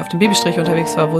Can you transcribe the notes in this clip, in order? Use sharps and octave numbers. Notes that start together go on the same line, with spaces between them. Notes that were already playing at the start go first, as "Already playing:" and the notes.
Already playing: G3 G5 A5
A#2 G3 A#5
G5
D3 A3 A5
A#5
A5